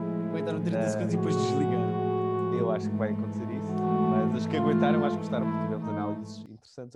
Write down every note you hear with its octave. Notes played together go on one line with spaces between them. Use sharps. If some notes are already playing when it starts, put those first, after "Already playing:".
Already playing: A2 F3 G#3 E4
F#4
G#2 E3 A3
F#4
F4
E4
D#4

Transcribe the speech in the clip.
Aguentaram 30 Eh, segundos e depois desligaram. Eu acho que vai acontecer isso, mas as que aguentaram, acho que gostaram, porque tivemos análises interessantes